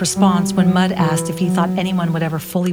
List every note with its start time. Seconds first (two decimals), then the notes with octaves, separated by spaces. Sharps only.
0.16 G3
0.57 F#3
0.99 E3
1.40 F#3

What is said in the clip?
response when Mudd asked if he thought anyone would ever fully